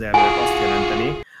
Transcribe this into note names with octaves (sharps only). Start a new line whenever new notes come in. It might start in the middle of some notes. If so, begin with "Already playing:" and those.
F4 F#4 G#4 G#5